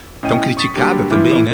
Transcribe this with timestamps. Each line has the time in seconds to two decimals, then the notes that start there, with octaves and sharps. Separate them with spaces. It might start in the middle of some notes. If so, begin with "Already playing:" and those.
0.23 A2 C#4 D#5 G5 D#7
0.57 C#6 D#6 A6 B6 C#7
0.76 D3 F#3 G3 A#3 D4 G4
1.10 E3 E4 F4 D6 F6 G6